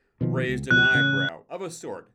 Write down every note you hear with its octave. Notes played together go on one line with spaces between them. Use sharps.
B2 D#3 F3
C#2
C#2 B2 F3 F#6
A1 C#3